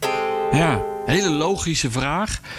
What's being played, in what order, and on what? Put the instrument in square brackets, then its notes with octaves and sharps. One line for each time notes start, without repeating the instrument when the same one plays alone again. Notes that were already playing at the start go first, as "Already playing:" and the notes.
[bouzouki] G#3 C4 G4 A4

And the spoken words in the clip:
Ja, hele logische vraag.